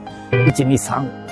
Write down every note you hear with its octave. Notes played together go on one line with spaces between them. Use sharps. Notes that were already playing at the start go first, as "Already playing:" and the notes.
B2 G4 B4